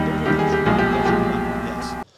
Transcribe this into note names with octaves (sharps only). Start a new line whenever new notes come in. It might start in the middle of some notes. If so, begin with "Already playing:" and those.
Already playing: E1 D#2 D#3 G3
E1 D#2 D#3 G3 G4
G#4
G4
B1 A#2 F3 G#3 G#4
G4
G#4
B1 A#2 F3 G#3 G4